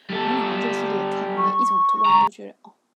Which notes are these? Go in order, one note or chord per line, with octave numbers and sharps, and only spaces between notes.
G3 A4
C#6
C#2 A#5